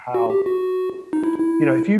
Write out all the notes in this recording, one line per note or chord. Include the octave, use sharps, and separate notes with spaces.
F#4
G4
F#4
D#4
E4
E4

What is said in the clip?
how, you know, if you